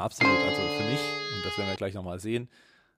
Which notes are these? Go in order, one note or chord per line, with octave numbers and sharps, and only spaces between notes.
D3 C#4 G#4 C5 C7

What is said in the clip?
absolut. Also für mich, und das werden wir gleich nochmal sehen,